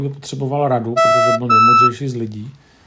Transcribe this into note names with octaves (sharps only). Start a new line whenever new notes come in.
E5
E6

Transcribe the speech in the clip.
by potřeboval radu, protože byl nejmudřejší z lidí.